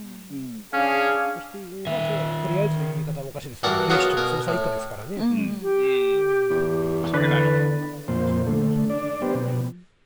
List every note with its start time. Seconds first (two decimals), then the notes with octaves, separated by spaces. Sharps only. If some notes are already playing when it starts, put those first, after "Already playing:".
0.73 C#4 D4 G#4 F5
1.87 D#3 E5
3.63 G2 E3 F#4 A#4 D5 F#5
3.90 F#3 B3 F4 F#4 G#4 A#4
4.17 B2 A#4 G#5
4.48 A2
5.61 G4
6.50 E2
7.14 D3 B4 D5
8.08 F2 A#2 C5
8.47 D3 A3
8.90 D4 D5
9.22 B3 G4 C5
9.35 B2